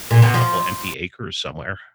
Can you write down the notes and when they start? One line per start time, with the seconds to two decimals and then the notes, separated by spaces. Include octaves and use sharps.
0.11 A#2
0.22 B2
0.34 F3